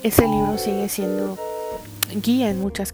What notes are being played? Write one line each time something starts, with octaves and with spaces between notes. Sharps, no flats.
C#3 D4 G5 G#5 B5
F#4 A4 B4 C5 F#5
D4 G#4 A#4 B4 D5
A4 B4 D#5 A#5
G#2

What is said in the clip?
ese libro sigue siendo guía en muchas